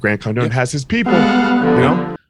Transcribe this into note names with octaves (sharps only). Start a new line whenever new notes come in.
G3 G#3 B3 A4 F5 F#5
D3 F3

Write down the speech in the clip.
Grant Cardone Yeah. has his people, you Yeah. know,